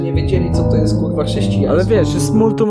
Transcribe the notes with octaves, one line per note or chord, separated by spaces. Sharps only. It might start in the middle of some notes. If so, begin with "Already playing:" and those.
Already playing: C#3
F1
E2
A1
G#2
F3
A1
G2
G#1
G#1
D3
C#3
C#3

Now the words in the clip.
nie wiedzieli, co to jest kurwa chrześcijaństwo. Ale wiesz, jest multum